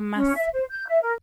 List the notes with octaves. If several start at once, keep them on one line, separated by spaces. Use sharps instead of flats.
C#4
E5
C5
G6
E5
A#4